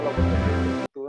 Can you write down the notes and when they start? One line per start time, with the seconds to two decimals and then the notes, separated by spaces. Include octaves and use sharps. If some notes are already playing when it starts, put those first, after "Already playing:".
Already playing: B2 G3 C4 E4
0.18 F2
0.34 E2
0.42 F2